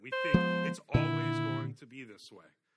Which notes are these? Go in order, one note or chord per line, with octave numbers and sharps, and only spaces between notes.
C5
F3 G#3 B3
A#2 D3 D#3 E4